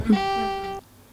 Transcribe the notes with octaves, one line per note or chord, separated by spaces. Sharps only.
G4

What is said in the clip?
Mm.